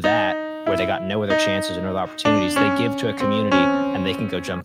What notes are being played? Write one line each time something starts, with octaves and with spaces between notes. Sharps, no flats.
D#4
E4
D#4
D4
C#4
C4
C#4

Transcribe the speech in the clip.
that, where they got no other chances and other opportunities, they give to a community and they can go jump